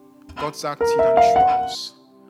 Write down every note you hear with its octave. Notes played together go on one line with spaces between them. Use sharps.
A#4
E5
F5
F#5